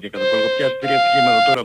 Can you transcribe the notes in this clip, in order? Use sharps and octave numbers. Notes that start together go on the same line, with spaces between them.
C5
F5